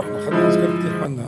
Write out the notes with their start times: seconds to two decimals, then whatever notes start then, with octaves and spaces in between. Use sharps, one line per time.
0.01 G#2
0.31 F3 G#3 E4